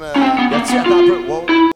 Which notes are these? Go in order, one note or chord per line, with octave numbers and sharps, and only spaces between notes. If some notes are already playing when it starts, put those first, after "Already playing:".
C#4
C4
B3
A#3
B3
F4
E4